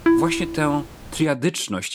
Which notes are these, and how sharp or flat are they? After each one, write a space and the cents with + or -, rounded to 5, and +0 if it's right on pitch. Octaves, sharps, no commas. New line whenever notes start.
E4 +15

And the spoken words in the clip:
właśnie tę triadyczność